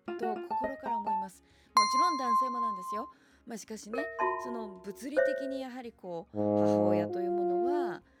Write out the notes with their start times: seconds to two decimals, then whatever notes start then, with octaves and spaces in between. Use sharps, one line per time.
0.08 F4
0.22 F#4
0.36 F4
0.50 A5
0.64 D#5
0.86 A#5
1.07 A5
1.77 C6
3.94 A#4 E5
4.19 F4 F#4 E5 A5 C6
5.17 C5 C#5 E5
6.36 G#2
7.10 F4